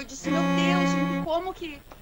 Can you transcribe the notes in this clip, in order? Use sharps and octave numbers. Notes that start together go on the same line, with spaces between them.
F3 C#4